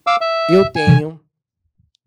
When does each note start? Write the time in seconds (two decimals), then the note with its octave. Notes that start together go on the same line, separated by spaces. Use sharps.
0.07 F5 D6 E6
0.21 E5
0.76 G#5
0.87 C3 E3 F3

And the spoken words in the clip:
Eu tenho.